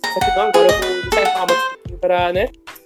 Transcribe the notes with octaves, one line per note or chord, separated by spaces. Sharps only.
A#5
F#5
G#4
D#5
B4
A4
F#5
C5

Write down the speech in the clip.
Só que não agora, eu vou deixar enrolar mais um pouquinho pra, né,